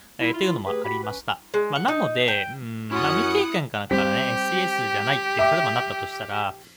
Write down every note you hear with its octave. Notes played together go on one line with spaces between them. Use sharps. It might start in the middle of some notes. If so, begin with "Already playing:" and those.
G3 E4
E4 F4
A3 G4 G#4 B4
F#4 G4 B5
C#4 B4
G#3
F#5
D#4
G5
F#2 C#4 E4 F#4 C6 D#6 F#6 C#7
G3 C4 G4 B6
E5 G5 D6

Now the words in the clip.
えー、っていうのもありました。まあ、なので、うん、まあ、未経験からね、SES じゃないって、例えばなったとしたら、